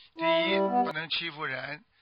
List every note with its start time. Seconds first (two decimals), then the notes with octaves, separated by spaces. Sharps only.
0.18 E4
0.43 G3
0.68 B3